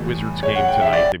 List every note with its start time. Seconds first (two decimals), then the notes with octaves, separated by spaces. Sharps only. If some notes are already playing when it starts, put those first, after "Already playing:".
Already playing: A2 E3 G3
0.43 C#5
0.55 F#5
0.68 G5
0.81 E5
0.93 D5